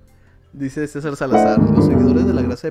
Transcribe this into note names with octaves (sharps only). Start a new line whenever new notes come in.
A3 D4 E4 C5 D#5 F#5
D2 G#2 D#3
E2 G2 D3 D#3 F3
F1 B1 G3